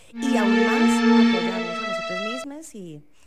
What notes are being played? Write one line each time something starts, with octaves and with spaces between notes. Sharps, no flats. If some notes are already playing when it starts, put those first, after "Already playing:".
A#3 A4 A5
E5